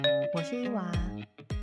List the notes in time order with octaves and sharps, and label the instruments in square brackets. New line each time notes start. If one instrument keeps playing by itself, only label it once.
[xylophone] D5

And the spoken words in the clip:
我是伊娃。